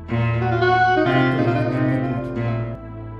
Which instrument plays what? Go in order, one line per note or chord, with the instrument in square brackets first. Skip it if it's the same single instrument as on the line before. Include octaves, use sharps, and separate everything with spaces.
[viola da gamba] A#2
[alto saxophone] F#4
F4
F#4
D#4
[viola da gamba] C3 [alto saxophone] F4
[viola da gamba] A#2 [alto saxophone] D#4
[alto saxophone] F4
D#4
[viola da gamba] C3
[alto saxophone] F4
[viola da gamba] A#2